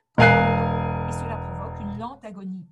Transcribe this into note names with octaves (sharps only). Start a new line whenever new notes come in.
E1 A#4 F5 G#5 F#6 C7